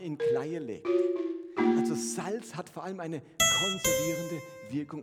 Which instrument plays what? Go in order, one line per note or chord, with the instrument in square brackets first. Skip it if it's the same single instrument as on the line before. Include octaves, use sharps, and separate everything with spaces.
[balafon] A#4
F4 F#4 C#5
E4
A3 A#3 D#4 F4 G4
[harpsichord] E5
C5